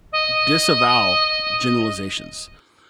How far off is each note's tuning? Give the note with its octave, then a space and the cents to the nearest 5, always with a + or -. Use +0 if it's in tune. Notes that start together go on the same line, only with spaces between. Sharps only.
D#5 -5